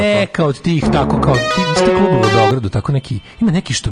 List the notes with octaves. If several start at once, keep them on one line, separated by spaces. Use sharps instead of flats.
D2
C#2
D#5
B4
F#3
G4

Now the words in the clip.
Neka od tih tako kao ti ste klubove u Beogradu tako neki ima neki što